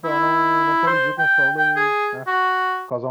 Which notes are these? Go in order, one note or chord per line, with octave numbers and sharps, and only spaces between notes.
E4
C5
G5
G5
G#4
F#4